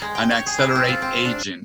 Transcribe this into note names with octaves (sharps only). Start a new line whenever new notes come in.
G#3
G5
C#5
G#4
E4
C4
F4
C4
D4